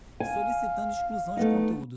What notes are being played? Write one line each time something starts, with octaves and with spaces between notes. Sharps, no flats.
F5 G#5
A3 B3 D#4